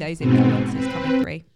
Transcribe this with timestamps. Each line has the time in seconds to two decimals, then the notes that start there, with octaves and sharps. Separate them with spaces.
0.19 G#2 B2 B3 C4
0.73 C4 B4